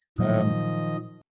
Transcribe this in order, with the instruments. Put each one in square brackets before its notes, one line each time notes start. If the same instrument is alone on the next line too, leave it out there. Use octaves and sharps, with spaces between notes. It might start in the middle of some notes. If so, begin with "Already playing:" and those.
[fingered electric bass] A#2 F#3 A#3 [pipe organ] D#3 F3 D#5